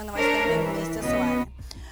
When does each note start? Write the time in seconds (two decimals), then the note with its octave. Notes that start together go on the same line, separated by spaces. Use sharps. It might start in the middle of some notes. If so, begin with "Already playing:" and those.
0.18 D4 A#4 C5 C#5
0.50 E3
1.00 B2 B3 C#4 D#5